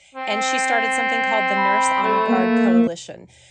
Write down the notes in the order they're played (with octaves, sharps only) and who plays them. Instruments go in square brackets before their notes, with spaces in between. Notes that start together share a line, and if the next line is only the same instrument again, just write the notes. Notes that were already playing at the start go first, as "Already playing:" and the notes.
[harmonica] C4
[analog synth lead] B5
[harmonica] A3
[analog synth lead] A#3